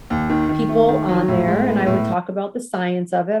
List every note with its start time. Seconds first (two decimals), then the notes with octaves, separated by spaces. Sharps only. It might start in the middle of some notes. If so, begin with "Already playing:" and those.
0.10 D#2
0.30 D#3
0.49 D#3
0.69 A3
0.88 D#3
1.08 F#3
1.28 A2
1.48 G#3
1.67 B3
1.86 A2